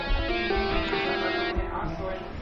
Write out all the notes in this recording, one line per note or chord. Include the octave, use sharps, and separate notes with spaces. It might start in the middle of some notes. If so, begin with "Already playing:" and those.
Already playing: C#4
E4
A#3 F4
A3 G4
F3 E4
G3
A3 G4
C#4 F4
A#3
E4
F4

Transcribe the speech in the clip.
Igen, hát még, egy mást akartam mondani, az, hogy,